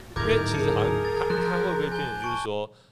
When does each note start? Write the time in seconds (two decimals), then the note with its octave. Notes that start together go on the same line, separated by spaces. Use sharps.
0.16 D1 G#2 A#4 D6 G6 G#6
0.53 G#4 A5 C#7
1.05 A6
1.30 F3 F#6 G6
1.92 G#5 G6 G7
2.22 A5 C#6 D7